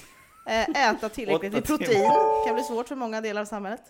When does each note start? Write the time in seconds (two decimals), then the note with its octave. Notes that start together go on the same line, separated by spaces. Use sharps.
1.95 G5
2.00 C#5
2.05 A5
2.10 D5
2.15 A4